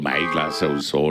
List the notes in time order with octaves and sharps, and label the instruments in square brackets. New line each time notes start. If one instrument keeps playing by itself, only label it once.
[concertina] G#4 C5 G5 [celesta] D6 D#6 C7 [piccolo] B6
[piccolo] C#6
[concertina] E4 G#4 E6 [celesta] A4 [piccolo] G5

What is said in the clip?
May gelesen und so